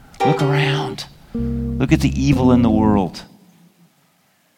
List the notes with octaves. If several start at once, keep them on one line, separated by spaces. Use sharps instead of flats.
B3 C#4 G4 A#4 B4 G5
C#4 D#4 G4
C2 A#3
C#2
A1 F2 B3 C4